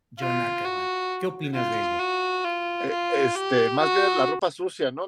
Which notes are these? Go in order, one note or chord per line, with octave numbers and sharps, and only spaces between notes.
F4
F#4
F4
F#4
F4
F4
G4
F#4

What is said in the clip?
John Ackerman. ¿Qué opinas de ello? Eh, este, más bien es la ropa sucia, ¿no?